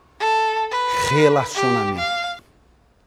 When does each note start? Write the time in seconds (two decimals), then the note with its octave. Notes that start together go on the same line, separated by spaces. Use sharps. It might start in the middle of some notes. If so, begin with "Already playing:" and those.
0.20 A4
0.71 B4
1.55 G4
1.98 F5